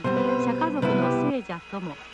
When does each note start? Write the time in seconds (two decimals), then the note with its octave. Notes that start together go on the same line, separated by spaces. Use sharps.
0.04 B2 G3 C4 C5
0.16 B4
0.29 C5
0.82 C3 G3 B3 E4 B4
1.02 G4